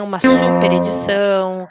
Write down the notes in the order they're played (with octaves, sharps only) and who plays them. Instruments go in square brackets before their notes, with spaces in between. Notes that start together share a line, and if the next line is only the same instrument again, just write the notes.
[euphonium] F2 [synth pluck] C4